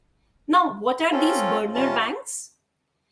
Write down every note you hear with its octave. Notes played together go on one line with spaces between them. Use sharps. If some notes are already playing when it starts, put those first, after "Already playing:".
C4 C#4 F4 A4
F2 C3 G3 C#4 F4 A5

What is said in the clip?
Now, what are these burner banks?